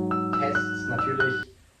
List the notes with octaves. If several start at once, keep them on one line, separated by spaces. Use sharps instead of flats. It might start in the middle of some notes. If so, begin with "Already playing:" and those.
Already playing: G#2 F#3
E6
E6
F#6
E6
F#6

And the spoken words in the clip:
Tests natürlich